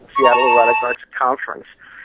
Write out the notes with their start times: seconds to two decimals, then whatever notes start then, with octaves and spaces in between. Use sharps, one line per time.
0.16 C#6
0.23 A#5
0.31 A5
0.37 A#5
0.46 A5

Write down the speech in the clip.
the Seattle Erotic Arts Conference.